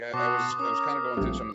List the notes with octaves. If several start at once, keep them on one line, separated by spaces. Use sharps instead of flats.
B2 F#4 A5 C6 D6 D#6
C#4 A#4 D#6
A#1 G2 F3 A3 C4